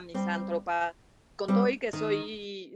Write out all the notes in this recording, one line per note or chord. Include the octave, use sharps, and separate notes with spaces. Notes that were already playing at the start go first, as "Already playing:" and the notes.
G3 C4
G3 C4
D#3